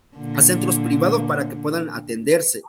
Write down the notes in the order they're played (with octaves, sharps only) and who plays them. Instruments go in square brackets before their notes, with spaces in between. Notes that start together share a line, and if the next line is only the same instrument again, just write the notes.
[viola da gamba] A#2 D3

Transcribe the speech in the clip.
centros privados para que puedan atenderse.